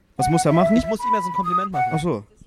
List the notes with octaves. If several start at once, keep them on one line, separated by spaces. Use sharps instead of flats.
F#5
E5
B5
D#6
F#5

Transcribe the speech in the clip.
Was muss er machen? Ich muss ihm jetzt ein Kompliment machen. Ach so.